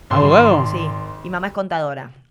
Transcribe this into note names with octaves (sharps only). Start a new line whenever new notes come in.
G#1 C6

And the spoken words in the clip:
y- ¿Abogado? sí. Y mamá es contadora.